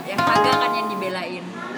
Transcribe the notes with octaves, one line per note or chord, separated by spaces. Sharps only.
F4
D#4
G#4
D#4
F4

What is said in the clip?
Ya Haga kan yang dibelain